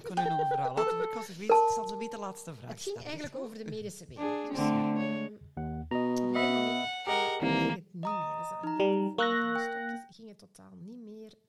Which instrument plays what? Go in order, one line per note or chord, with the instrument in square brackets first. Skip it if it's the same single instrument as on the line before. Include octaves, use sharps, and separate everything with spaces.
[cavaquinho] G5
A4
[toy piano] A#4 A5
[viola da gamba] D4 G#4
D3 A3 C4
C#5
[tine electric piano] D#2 F#5
[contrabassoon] B2 [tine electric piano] D#5 A#5
[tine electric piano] D#5 E5 B5 [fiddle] F#5
[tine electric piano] G4 G#4 D#5 [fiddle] A#4 F#5
[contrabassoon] C2 [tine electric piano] D#3 E3 [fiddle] A#3
[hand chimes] D#5 A#5 D#6
D#4 A#5
[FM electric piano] G3
[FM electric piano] A#3 F#6 A#6 [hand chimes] C#6 E6
[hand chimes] G5